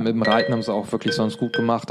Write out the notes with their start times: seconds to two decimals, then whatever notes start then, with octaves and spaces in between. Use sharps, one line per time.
0.25 C#5
0.32 A#4
0.40 C#5
1.08 A#4
1.54 A#4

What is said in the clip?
mit dem Reiten haben sie auch wirklich sonst gut gemacht.